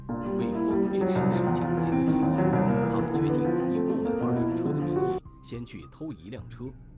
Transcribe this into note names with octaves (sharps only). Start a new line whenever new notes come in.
A#2
G3
A#3
E4
G3
G3
F#3
C2
F3
E2
F4
E3
C4
D#3
D#2
F#3
C2
A#3
E3
E3
D3
B3
F3
C4
A3
A3
A#3
B2
E4
F3
D3
F3
F#4